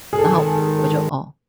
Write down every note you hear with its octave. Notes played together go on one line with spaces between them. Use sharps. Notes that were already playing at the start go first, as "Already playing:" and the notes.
G#4
G#1 G#2 D#3 G#3 A4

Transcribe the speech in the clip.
然后我就哦，